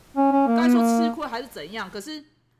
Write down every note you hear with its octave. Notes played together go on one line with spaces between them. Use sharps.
C#4
C#4
A#3
B3
A#3